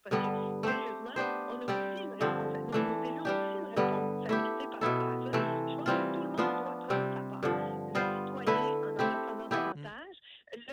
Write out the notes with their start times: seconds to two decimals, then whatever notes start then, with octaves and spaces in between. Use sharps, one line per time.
0.11 G2 D3 G3 B3
0.63 A3 C4 G4 C5
1.16 B3 D4 G4 C5
1.68 G3 C4 G4 D5
2.21 G2 D3 F3 C4
2.72 E3 A3 D4
3.25 G3 D4 G4
3.76 G2 D3 G3 B3
4.29 A3 E4 G4
4.81 B2 B3 E4 A4
5.33 C3 E3 A3 C4
5.86 E3 G3 C4 F4
6.38 F3 B3 D4 F4
6.90 C3 G3 C4
7.43 G2 D3 F3
7.95 G3 B3 F4 C5
8.47 D3 A3 E4 B4
8.99 A3 C4 E4 G4
9.51 E3 B3 E4 G4